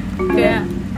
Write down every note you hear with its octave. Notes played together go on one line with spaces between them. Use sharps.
F#4
C#4 F4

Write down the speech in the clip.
Kayak